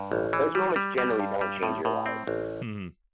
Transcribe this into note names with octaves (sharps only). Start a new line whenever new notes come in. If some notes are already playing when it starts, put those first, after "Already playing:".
Already playing: G2
A1
E3
G3
G3
G3
G2
G3
A2
A2
C4
A1